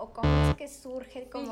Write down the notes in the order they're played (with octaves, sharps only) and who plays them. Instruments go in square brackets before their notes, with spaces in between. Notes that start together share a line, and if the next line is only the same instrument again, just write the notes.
[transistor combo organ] D2